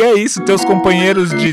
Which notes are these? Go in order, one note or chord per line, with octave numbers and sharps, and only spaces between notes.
D2 B3
E3 A#3 F#5 A#5
E6 G#6
C#2 A3 D5 C7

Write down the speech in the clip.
é isso, teus companheiros de